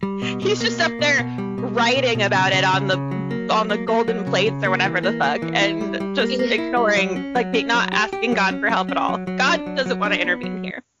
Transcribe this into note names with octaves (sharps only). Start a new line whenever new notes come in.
G3
B2
B2
A#3
A#3
B2
B2
G3
B2
A#3
B2
B2
C#3
C#3
C#3
C#3
F#3
A#3
F#3
A#3
A#3
F#3
C#3
C#3
A#3
E3
A#3
A#3
E3
E4
G3
G3
A#3
A#3
E4
G3
F#3
C#4
F#3
C#4
F#3
G4
G4
F#3
C#4
F#3
C#4
F#3
F#3
D4
F#3
F#3
D4
B3
F#3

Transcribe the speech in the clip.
He's just up there writing about it on the on the golden plates or whatever the fuck and just Yeah. ignoring like being not asking God for help at all. God doesn't want to intervene here.